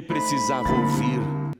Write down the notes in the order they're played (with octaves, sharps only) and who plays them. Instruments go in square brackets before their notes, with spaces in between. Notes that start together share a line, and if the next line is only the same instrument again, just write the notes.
[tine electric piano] A3 D#4 C5 [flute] B5
[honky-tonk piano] C2 A#3 A6 [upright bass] D3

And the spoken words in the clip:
precisava ouvir,